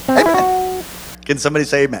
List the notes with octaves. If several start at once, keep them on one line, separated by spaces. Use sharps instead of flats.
C4
G#4
E4
F#4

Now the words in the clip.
Amen. Can somebody say amen?